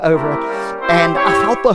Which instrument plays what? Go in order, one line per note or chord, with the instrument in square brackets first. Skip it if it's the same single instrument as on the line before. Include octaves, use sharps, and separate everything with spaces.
[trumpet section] A3 C4 E4 G4 A#4
G3 A#3 C#4
C4 E4 G4 C5
C4 E4 G4 C#5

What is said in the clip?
over it, and I felt the